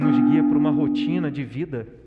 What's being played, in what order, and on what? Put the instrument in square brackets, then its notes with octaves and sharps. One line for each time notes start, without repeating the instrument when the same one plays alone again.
[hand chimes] B3 D4 D#6